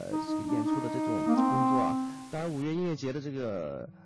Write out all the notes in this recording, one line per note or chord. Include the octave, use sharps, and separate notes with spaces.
D#4
D#4
D4
D#4
A#3
C4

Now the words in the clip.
这个演出的这种工作啊，当然五月音乐节的这个